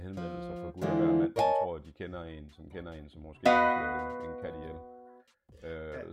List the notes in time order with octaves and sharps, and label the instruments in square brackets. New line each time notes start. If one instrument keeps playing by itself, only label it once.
[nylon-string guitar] F3
D3 E3 F3 G#3
A#4 C#5 D#5 F5 G#5 A5
[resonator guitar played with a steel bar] B3 F#4 B4 D#5 F5 F#5